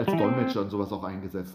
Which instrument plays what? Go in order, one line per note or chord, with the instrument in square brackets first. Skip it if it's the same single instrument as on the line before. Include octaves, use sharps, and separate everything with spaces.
[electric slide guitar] G3
E3
D#4
C4